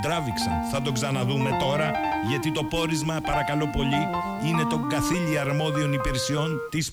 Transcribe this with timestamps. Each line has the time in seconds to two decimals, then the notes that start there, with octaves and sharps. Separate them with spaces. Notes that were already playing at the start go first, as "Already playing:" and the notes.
Already playing: G5 A#5
0.11 F5 A5
0.31 A#3 A5
0.41 G5
0.51 F5 A5
0.92 A3
1.12 G3
1.32 A3
1.40 A#5
1.51 F3 F5 A5
1.67 G3
1.76 D#5
1.81 A3 F5
1.95 D#4 G5
2.03 A5
2.08 D4
2.12 D#4 G5 A#5
2.27 F4
2.42 D#4
2.58 D#4
2.72 D#4
3.25 G5
3.33 F5 A5
3.52 D4
3.73 A#3
3.93 G3 F5 A5
4.09 F3 A5 C6
4.23 G3
4.39 A3
4.54 A#3 A#5 D6
4.83 D4
5.14 C5
5.75 D#6
6.00 C6 D#6
6.34 A#4